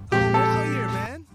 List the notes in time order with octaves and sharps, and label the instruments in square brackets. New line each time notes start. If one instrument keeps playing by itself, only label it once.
[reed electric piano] A#2 F3 G#3 C4 [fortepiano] G4
[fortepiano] A4